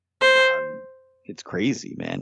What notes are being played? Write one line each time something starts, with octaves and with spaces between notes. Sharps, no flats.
C5